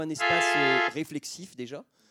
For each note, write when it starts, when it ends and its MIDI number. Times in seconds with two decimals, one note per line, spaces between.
0.20 0.87 65
0.20 0.87 68
0.20 0.87 69
0.20 0.87 76
0.20 0.87 77